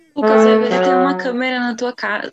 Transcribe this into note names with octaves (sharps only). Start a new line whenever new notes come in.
A3
F#3